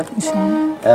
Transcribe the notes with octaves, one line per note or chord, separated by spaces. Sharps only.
D#4